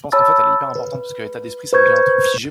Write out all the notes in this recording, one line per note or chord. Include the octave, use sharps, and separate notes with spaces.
C#5 A5 B5 E6 A6
B4
B4 C5 C#6 G6 G#6